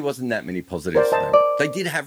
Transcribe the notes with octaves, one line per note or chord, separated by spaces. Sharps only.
A#4 C5 D5
C5 D#5 A5
D5